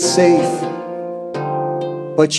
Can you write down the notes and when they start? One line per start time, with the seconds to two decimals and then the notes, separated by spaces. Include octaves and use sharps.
0.02 C3 F3 A#3 D4
0.37 D#3 G3 B3 D4
0.62 F3 A#3 F4
1.34 D3 F3 G3 D#4
1.81 C5